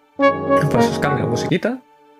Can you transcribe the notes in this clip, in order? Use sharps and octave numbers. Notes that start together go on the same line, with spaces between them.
F#2 D#3 G#3 C#4 C#5
C#4 C#5
A#3 A#4
F#4